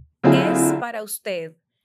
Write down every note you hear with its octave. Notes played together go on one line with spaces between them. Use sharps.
D3 F#3 C4 E4 F4 G#4